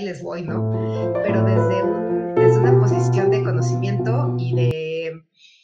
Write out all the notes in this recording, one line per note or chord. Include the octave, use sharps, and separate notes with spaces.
F3
A2
A2
C5
F3
D5
A2
F3 B4
F3
F3
B2 A4
B2 G4
B2 F4
B2 G4
B2
F4
B2
B2
B2
B2